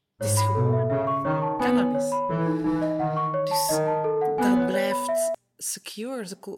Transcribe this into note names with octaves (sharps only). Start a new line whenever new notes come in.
G#2 C#5
B5
B2 A4
E5
C#3 E5
C#6
D#3 C#5
A5
B3 G#5
C#5
C#5
B5
E3 A4
D#4
E3 D#4
D#5
D#3 F#5
C#6
C#5
A5
D#3 D#5
A5
A4
F#5
B3 G#5
C#5
C#5
B5
E5